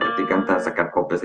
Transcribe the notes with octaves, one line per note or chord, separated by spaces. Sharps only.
A#3 D5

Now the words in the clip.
practicante a sacar copias